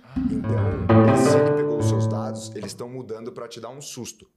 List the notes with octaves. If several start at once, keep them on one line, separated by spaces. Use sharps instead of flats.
C4
C3
A2
G2
F2
A2
C3
D3
A2